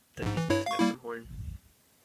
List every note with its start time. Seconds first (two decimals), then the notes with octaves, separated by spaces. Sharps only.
0.22 A#1 G#2
0.37 E3
0.50 G2 E4 C#5
0.66 F5 C#6
0.80 G3 A#3 E4